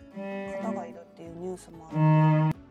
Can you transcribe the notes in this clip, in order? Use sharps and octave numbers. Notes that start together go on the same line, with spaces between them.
G3
D#3